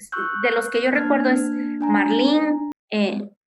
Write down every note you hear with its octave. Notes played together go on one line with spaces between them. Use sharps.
C#6 E6 F#6 G6
A#3 D4 A5 F6 G#6
D4 G#5 A#5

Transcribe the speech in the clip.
De los que yo recuerdo es marlín, eh,